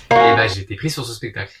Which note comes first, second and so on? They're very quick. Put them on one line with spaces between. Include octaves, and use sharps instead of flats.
A#3 F#4 C#4